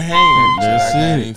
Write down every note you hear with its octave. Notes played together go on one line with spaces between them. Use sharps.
C6
F5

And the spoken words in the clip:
hand. That's I can't even it.